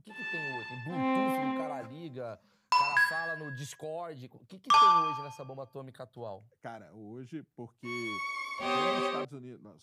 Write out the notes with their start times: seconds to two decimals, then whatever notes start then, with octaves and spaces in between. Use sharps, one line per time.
0.13 A5
0.92 C4
2.72 B5
2.97 G#6
4.70 A5 D6
7.84 C#6
8.58 B3 G4 C5 C#5 D#5